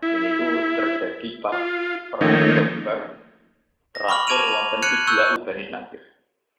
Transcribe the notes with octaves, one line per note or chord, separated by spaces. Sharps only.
E4
F4
D#3 F3 A3 A#3 C#4 D#4
A#6
B5 C#6 D6 F6 F#7
A5 D6 G#6 D7 D#7 F7
F7
F6 F#6 G#6 C#7 D#7 F#7
C#6 E6 F#6 G6